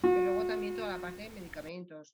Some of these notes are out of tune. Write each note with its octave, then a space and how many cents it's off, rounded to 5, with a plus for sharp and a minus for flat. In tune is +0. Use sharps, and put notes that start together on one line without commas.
F#4 -35